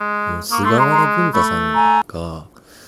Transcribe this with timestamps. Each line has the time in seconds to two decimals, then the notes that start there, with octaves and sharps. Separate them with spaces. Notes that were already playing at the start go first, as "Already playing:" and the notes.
Already playing: G#3
0.51 A#3 C#6 D#6
0.64 A3 C6 D6
0.78 G#3 A#5 C6
0.92 A#5 C6
1.33 A3 B5 C#6
1.74 G#5 A#5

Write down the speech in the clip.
もう菅原文太さんが、